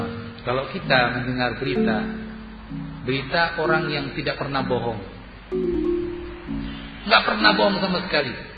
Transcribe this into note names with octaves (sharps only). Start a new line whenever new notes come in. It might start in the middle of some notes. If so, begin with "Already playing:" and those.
Already playing: D#3 F#3 A#3 C#4 A#4
D#3 A3 C4
F#4
D#3 F#3 A3 C4 A4
D#3 F#3 A3 C#4
D#3 F#3 A#3 C#4 F4
F#3 A3 C4
F3 A#3 C#4 F#4
F4
D#4
F4
D#3 A3 C#4
F3 C4 D#4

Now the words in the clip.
kalau kita mendengar berita berita orang yang tidak pernah bohong nggak pernah bohong sama sekali